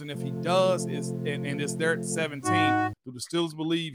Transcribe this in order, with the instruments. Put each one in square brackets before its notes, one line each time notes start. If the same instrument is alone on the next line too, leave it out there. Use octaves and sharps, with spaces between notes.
[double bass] C3 [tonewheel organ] F3 A3
[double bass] G#2 [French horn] D#4 [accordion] F#4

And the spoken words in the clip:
And if he does, is and, and it's there at 17, do the Steelers believe